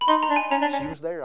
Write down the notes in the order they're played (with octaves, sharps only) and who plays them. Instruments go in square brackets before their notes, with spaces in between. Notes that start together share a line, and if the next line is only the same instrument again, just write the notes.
[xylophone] B5
[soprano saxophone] D#4 [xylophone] C6
[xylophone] A#5
[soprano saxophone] D4
[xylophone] G#5
[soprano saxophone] C#4 [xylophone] A#5
[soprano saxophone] D4
C#4